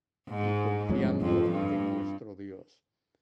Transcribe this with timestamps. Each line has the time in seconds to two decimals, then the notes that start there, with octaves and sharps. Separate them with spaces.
0.29 G#2
0.89 G2 F3 G#3 C#4
1.21 F2
1.51 G2